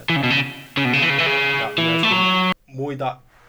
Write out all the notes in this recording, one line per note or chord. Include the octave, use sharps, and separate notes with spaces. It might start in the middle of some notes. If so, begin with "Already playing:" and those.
E3
C#3
B2
C#3
C#3
B2
C#3
E3
C#3
E3
C#3
E3
A3
F#3